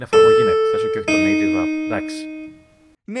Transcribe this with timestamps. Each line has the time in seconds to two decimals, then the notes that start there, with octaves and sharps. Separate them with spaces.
0.13 A4
1.08 D#4